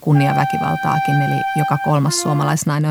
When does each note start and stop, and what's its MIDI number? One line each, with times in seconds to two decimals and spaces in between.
0.15 1.91 79
2.08 2.51 65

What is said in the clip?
kunniaväkivaltaakin, eli joka kolmas suomalaisnainen